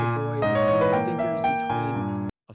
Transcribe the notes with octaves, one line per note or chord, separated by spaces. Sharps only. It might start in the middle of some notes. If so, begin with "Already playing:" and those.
Already playing: A#2 G#5
A#2
G#2 D#5
C#5
E3 C#5
B4
A#3 G5
A#3 E5
A#3 G5
A#2 G#5
G2